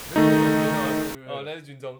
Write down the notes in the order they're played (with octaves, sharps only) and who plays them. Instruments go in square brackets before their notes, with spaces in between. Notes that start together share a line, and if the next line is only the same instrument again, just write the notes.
[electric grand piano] D#3 A3 D#4